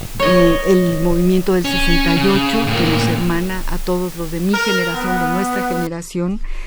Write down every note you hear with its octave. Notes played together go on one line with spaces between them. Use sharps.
C#5 D#5
C#4
C#3
A2 A#3
A#4
B3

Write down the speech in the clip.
el movimiento del 68, que nos hermana a todos los de mi generación, de nuestra generación,